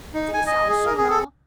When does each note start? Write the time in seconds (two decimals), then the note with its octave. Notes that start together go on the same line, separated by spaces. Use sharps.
0.14 D#4
0.34 G#5
0.46 D#5
0.69 G#4
0.86 A#4
0.97 G#4
1.10 A4